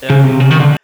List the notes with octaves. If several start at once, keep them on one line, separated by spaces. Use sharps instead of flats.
C#3
C3
C#3
D#3
D3